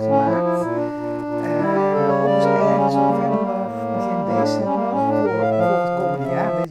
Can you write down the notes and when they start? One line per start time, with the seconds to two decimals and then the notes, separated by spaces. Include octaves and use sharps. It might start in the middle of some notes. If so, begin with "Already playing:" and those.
Already playing: A2
0.09 C#4
0.26 F3 E4
0.43 E4
0.60 A#2 E4
0.76 D4
0.93 A#2
1.26 A#2
1.59 G3 E4
1.75 G4
1.92 C#3 A4
2.08 C#5
2.25 G3 D5
2.43 A#4
2.59 C#3 G4
2.71 A#3
2.76 C#4
2.91 G3 C#4
3.08 A#3
3.25 G3 A3
3.42 A#3
3.59 A2
3.91 G3
4.25 A2 A#3
4.35 E4
4.41 D4
4.59 G3
4.66 C#4
4.74 A#3
4.92 A2 C#4
5.08 D4
5.25 A2 A#4
5.41 F5
5.51 E5
5.58 F3 F5
5.91 C#3
6.20 F5
6.24 F3 E5